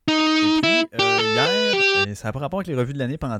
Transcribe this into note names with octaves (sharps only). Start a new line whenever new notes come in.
D#4
E4
G4
A4
B4
G4